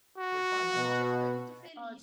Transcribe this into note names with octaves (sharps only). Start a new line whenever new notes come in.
F#4
B2